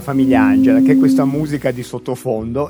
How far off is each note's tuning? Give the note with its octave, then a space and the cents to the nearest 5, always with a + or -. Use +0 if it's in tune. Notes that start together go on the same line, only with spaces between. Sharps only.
C4 +25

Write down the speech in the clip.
famiglia Angela, che è questa musica di sottofondo,